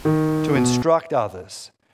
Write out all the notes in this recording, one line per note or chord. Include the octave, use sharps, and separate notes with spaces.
D#3
B2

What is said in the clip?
to instruct others